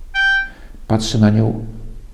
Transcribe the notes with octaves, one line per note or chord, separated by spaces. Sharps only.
G5